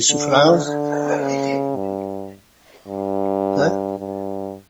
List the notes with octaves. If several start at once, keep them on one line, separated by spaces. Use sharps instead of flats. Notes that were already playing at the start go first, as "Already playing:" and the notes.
D3
D3
C#3
G2
G2
G2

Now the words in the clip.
souffrances. Hein?